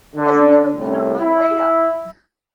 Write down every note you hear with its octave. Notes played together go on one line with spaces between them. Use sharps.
D3
C2 A2
E4